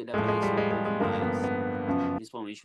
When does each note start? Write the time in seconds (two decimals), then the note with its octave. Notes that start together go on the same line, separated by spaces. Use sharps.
0.14 A2 F3 G#3
0.28 G#3
0.43 G3
0.57 G#3
0.71 G#3
0.85 G#3
1.00 G2 D3 F3 A#3
1.22 B3
1.44 B3
1.87 F#2 C#3 F3